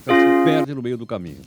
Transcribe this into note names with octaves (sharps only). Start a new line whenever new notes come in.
C#4 F4 G#4 F5